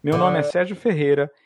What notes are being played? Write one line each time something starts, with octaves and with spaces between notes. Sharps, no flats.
D3